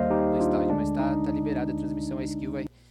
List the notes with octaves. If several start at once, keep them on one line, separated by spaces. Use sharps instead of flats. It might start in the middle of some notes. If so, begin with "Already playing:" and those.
Already playing: D#2 D#3 G3 A#3 C5 D#5 F5
D#4 G4
D4 F4
D2 D3 G#3 D4
D#4